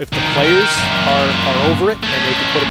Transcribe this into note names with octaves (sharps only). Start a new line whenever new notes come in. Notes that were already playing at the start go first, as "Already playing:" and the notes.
C2 D#3
A#4 G5
F#2 A#2
A3 C#4